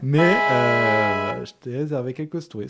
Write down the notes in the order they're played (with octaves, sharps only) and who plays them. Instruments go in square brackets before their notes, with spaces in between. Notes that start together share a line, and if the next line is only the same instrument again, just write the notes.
[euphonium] G#3 [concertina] E5 G#5 B5